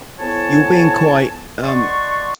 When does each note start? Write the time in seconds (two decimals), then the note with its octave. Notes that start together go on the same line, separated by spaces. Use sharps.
0.19 F2 B3 E4 C#5 G#5 A5
1.63 D5 D#5 F#5 A5 C6 C#6